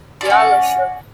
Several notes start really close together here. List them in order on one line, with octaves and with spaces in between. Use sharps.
D5 C#4 F#4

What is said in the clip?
第二个是